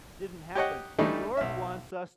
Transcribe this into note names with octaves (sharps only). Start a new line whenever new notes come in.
G4 C#5 D#5 F#5
E3 G3 A3 D4 D#4
B1 E5